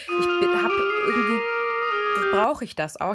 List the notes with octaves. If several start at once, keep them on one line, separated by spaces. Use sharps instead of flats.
F4 D#6 D#7
F6 F7
D#6 D#7
G4 D6 D7
G#4 C7
G#4 A#6
A#4
D#6
G#4 F6
D#6
G4 G6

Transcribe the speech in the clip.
Ich habe irgendwie das brauche ich das auch.